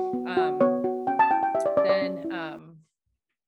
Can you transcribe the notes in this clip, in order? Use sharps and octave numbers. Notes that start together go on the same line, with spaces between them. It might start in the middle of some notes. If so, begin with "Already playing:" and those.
Already playing: F#4
B3
F#4
B3 C#5
F#4
C#4 G5
A5
E4 G5
G5
G4 E5
D5
C#4 D5
D5
C#4
E4